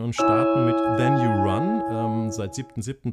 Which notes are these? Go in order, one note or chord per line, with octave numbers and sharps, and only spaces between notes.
E4 C#5 G#5 E6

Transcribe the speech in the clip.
und starten mit Then You Run, ähm, seit 7.7.